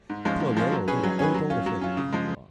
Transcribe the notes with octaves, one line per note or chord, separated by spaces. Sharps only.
G#2
F3 G#3 C#4 F4
G#2
F3 G#3 C#4 F4
F#3
C#4 G#4 B4
F#3
C#4 G#4 B4
F#3
C#4 F4
F#3
C#4 F4
C#3
F3 G#3